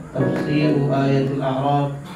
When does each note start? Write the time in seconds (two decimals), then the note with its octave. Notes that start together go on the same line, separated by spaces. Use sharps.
0.20 F#3 B3 D#4 A#4 C#5
0.61 B3 F#4 B4 D#5
1.03 A#2 G#3 D#4